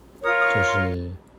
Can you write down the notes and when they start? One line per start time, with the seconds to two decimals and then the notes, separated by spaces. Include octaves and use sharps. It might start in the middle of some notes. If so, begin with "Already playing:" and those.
0.22 F4 A#4 C#5 D#6
0.39 D#6
0.44 C#6
0.66 C6